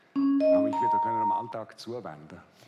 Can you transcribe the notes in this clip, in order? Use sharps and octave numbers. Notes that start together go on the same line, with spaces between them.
C#4
D#5
A#5